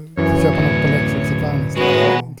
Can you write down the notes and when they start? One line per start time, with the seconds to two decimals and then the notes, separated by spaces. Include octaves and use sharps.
0.18 F#2 E3 C#5 G#5
0.53 D2 A2
1.76 G#3 B3 C#4 F#4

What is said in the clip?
få köpa något på leksaksaffären istället. Ja.